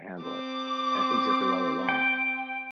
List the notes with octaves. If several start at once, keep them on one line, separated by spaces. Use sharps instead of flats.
C4 D6
G5